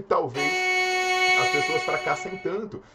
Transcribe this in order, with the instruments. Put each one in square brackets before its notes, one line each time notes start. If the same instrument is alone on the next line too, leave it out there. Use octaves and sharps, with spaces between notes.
[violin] F#4 C#7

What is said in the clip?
talvez as pessoas fracassem tanto.